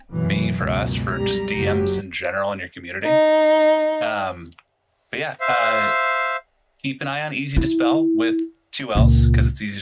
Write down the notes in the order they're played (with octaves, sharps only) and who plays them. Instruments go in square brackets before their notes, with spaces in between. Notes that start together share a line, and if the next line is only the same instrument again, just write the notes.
[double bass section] F#2 B2 E3
C#2 F#2 B2
[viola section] G3 A#5
[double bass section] F#1 F#3 [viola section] G4
[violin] D#4
[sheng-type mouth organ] C5 E5 F5
[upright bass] E4
C#2 A#2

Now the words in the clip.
me, for us, for just DMs in general in your community. Um, but yeah, uh, keep an eye on Easy to Spell with two L's because it's easy